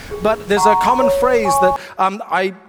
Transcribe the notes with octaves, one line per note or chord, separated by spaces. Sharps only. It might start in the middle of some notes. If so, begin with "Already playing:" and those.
G#4
F#5 A#5 C#6
C#5
G#5 C#6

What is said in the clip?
But there's a common phrase that um, I,